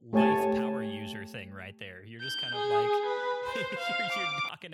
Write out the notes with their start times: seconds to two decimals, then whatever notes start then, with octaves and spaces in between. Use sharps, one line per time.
0.13 A3 G4 C#5 G#5 A5
2.20 G6
2.55 G#4
3.05 B4
3.46 C5
3.78 F5
4.12 D6